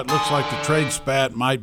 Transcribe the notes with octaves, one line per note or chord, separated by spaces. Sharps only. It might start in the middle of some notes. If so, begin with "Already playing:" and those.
D3 G#5 A5 C6 D#6